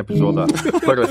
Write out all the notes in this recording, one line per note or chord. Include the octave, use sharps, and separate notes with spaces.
G#3
D#3
D4
E4